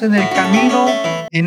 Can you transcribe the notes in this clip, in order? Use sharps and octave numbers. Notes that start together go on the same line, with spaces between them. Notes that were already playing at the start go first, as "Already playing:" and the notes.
A2 F#4
C#4 F#4
A4
A3 G4
C#4
A3
E3